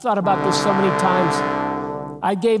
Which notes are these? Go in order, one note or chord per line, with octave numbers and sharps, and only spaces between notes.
C2 D3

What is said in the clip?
thought about this so many times. I gave